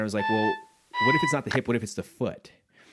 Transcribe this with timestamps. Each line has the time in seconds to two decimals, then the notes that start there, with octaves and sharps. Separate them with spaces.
0.20 A5
0.96 B5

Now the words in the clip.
I was like, well, what if it's not the hip? What if it's the foot?